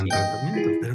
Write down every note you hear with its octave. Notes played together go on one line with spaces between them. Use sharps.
D#5 G5
E4 F4 G#4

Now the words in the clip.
en tratamiento. Pero